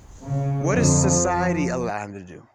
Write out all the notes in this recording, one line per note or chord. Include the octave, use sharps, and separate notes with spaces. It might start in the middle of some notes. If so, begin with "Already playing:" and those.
C#3
F2 D3
F3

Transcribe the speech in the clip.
what does society allow him to do?